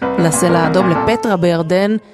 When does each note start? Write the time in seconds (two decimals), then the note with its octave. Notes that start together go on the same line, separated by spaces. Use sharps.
0.02 C2 B4
0.18 C2
0.33 A#2
0.49 C2 A#4
0.64 C2
0.80 A#2
0.95 C2 A4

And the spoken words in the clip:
לסלע האדום לפטרה בירדן